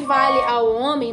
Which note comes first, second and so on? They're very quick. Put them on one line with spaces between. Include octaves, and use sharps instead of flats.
D6 C#6 F#5 D#5